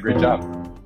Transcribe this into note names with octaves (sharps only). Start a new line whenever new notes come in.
B2
E2
F2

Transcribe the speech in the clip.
great job.